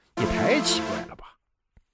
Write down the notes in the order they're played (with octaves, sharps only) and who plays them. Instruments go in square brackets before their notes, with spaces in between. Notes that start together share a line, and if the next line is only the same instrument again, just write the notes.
[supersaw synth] F3 A3 E4 F4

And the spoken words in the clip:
也太奇怪了吧？